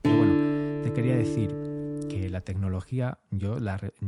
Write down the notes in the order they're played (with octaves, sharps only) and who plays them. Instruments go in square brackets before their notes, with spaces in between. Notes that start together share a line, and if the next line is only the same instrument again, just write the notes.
[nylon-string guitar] D3 [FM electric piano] D4 E4